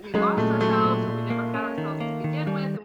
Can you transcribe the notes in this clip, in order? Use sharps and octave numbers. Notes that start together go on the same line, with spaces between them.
F#3 G#3
A#2 A3
F#3 A3
A#2
A#2
A#3
C#4
D#3
A#3
D#3
G3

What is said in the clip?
we lost ourselves or we never had ourselves to begin with and